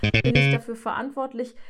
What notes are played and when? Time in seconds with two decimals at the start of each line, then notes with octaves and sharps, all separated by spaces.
0.03 G#2
0.14 A2
0.24 C3
0.35 C#3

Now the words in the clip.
bin nicht dafür verantwortlich,